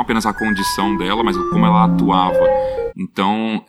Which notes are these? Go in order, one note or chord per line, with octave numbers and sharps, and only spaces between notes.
F#6
G#6
B5
E4
F4
D6
F3
C#4
C#5
C5
G#5
A#4